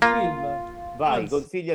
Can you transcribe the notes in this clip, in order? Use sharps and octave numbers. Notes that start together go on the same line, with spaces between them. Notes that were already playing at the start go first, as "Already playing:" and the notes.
A#3 F4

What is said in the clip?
film, vai, Anzi. consiglia